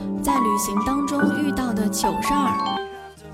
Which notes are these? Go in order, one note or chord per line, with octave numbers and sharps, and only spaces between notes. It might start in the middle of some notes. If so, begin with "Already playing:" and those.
Already playing: A2 G3 D4
B5
C#6
D6
A2 G3 C#4 F#6
A5
C#6
C#6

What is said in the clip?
在旅行当中遇到的糗事儿，